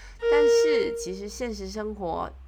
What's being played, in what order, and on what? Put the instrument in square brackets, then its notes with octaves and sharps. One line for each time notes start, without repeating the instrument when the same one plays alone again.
[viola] A#4